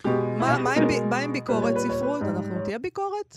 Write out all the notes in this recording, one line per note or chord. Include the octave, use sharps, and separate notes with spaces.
B2 G#3 G4
E4
G4
G#4
B2 G#3 A#4
A#2 G3 B4
C#5
B4
C#5
B4
G#2 G3
C#5